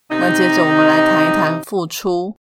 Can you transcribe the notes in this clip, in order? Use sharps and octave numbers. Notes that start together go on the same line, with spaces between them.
C3 D#4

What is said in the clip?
那接着我们来谈一谈付出。